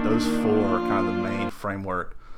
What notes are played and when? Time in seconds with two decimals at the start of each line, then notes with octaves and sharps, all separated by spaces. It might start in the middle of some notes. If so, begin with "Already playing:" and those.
Already playing: D#3 A#3 D4
0.33 F4
0.85 F3 A#3 D4